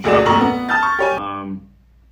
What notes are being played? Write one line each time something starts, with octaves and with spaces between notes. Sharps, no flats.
F#1 D2 G#4 D5 E7
F1 A#2 A#5 C#6 F#7
B3
A5 D#6 F6 G6 A6
C#6
G4 C#5 G#5